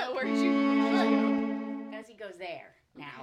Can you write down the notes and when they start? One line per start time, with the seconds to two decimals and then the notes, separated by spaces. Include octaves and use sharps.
0.23 A3 C#4